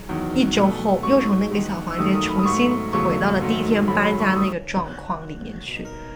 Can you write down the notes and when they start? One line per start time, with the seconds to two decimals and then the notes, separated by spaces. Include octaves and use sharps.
0.09 E2 D#3 F#3
0.56 B2 A3
1.03 G#2 F#3 A3 C#6
1.51 E2 D#3 G#3
1.90 E6
1.98 F#2 D#3 A3 D#6
2.14 D#6
2.29 B5
2.39 D#6
2.45 G#2 F#3 A3 C#6
2.93 E2 C#3 F#3 A3 C#6
3.41 G#2 D#3 F#3 A3
3.88 F#2 D#3 F#3 A3 B5
4.03 B5
4.20 C#6
4.27 E6
4.35 F#3 A3 D#6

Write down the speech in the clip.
一周后又从那个小房间重新回到了第一天搬家那个状况里面去，